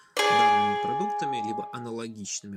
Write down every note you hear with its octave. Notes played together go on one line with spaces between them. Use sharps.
G#4 D5